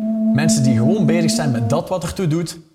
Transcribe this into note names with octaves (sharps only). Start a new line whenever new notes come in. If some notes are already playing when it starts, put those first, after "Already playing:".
Already playing: A3
A#3
A#3